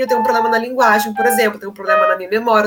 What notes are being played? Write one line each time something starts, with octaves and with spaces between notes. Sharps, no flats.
A5
G#5
G5
D#5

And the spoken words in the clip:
Eu tenho um problema na linguagem, por exemplo, eu tenho um problema na minha memória,